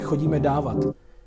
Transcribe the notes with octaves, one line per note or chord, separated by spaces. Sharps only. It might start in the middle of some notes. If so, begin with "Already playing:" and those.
Already playing: D3 G3 C4
D#2
D3 G3 C4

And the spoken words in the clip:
chodíme dávat.